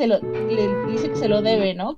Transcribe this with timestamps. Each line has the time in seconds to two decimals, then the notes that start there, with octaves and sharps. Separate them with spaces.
0.21 B2 A4
0.37 A3
0.53 B2 B4
0.69 A3
0.83 C#3 A4
1.00 C#4
1.15 C#3
1.30 C#3
1.46 F#3